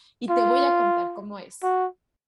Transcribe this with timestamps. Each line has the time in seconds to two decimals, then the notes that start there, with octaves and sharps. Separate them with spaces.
0.30 F4
1.63 F#4